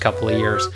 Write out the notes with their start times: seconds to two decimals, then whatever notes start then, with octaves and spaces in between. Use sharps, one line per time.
0.09 B4
0.27 F#4 D5
0.40 C6
0.46 C5
0.53 E6